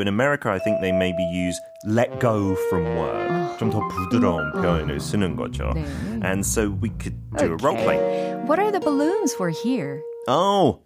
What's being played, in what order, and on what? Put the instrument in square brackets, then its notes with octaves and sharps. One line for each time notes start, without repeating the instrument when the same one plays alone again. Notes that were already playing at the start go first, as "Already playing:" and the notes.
[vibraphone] E5
[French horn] C3
A#4
A#2
F4
[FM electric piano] G4
C6
D#6
B3
D#5
F6
G4
D2
C#3
[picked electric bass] B2
C#2
D#2
A#2
A1
B1
G1
A#1
A2
[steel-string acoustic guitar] D#3 F#3 A#3
A#4